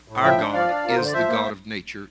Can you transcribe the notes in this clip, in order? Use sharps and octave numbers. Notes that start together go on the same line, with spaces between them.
A2
F3 E5 G5
D4
F3 D5 F5
D4
F3
A#4
D3 C5
D5
F3 C5 E5
A#3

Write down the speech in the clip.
our God, is the God of nature.